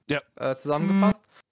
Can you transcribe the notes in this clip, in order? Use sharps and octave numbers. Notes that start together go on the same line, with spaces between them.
G3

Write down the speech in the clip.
Ja. Äh, zusammengefasst.